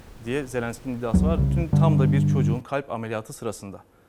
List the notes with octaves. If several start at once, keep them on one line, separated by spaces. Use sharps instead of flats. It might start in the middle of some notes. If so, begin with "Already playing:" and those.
B1 E2 F#3
C2 C#3
G2 D3